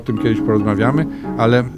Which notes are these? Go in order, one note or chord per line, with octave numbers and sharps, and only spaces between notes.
C#4
D#2 D#4
C#3 G#3
D#2 C#4
C#3 G#3
D#2
C#3 F#3 D#4 G#4
D#2